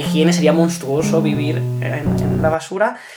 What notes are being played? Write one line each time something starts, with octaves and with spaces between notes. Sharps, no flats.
F3
D3 G#3
B2
D1 F#2 B2 F#3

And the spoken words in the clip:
higiene, sería monstruoso vivir en, la basura